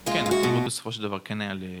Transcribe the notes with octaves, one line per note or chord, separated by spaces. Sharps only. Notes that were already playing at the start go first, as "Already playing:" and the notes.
G#3 F4
F4
F#4
B2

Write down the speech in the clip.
כן, התרגות בסופו של דבר כן היה